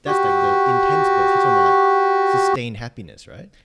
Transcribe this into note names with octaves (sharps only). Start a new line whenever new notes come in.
F#4 G4